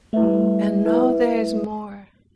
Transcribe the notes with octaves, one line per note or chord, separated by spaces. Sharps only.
A3 E4 B4 E5
G3
A3
E4 B4 E5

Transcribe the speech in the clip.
And know there is more